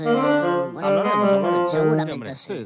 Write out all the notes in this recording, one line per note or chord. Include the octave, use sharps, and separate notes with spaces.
A#3
C4
D4
F3
G3
G#3
G3
F3
D#3